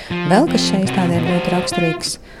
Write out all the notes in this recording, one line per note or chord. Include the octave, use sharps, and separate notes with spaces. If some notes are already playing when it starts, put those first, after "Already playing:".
F3
F3 C4
C3 F#4
A#2 B3
F#4 C5
F4